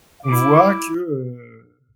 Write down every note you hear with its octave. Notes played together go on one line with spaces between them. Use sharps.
E4 D6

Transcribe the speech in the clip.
qu'on voit que euh,